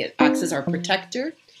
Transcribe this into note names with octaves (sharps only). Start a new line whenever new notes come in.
C4 D#4
F3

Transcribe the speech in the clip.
It acts as our protector,